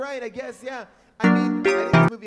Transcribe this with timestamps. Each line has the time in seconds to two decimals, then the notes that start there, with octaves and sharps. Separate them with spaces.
1.24 F#3 A#3 D4 A#4
1.65 F4 G4 C#5 A#5 D#6
1.93 C3 E3 A#3 D#4 F4 G4